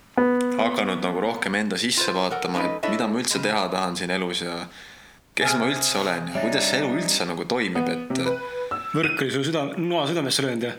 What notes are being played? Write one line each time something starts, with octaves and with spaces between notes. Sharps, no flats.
B3
F4 B4 C5
A4 A#4 F#5
G#3 C#4 D#4 A4 B4
D4 E4 A4 C#5 D#5 E5
C#3 G#3
C3 G#4 G#5 F6
G3 D4 D#4 C#5 E5
B3
C3
B4
E6
D#7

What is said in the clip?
hakanud nagu rohkem enda sisse vaatama, et mida ma üldse teha tahan siin elus ja kes ma üldse olen ja kuidas see elu üldse nagu toimib, et võrk oli sul süda, noa südamesse löönud ja.